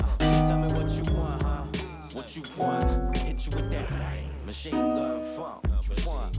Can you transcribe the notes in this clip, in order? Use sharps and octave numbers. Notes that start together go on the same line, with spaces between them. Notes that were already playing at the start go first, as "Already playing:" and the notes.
D#3 B3 B5 D6
C3 F3 B3 A4 C#5 F#5
B3 D#4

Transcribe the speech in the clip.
Uh, tell me what you want, huh? What you want? Hit you with that machine gun funk. What you want?